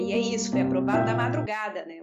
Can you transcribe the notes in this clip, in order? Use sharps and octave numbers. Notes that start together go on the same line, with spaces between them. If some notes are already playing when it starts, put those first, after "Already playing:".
Already playing: G3 A#3
A#3
C3
A#2 E5 G5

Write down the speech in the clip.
E é isso, foi aprovado da madrugada, né?